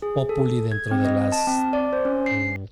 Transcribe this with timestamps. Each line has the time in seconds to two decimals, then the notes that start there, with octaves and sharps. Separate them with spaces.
0.02 G#4
0.29 A4
0.72 G#6
0.91 C4
1.05 D#5
1.32 A5
1.47 C4
1.73 D5
1.93 C5
2.05 C#4
2.26 C7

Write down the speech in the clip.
Populi dentro de las mm,